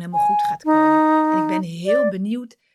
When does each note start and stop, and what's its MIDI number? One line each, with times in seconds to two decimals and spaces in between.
0.14 0.53 80
0.65 1.58 63
1.86 2.09 74